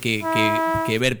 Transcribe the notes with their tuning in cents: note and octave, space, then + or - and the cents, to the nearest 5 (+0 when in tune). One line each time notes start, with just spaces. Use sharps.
E4 -25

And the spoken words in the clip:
que, que, ver,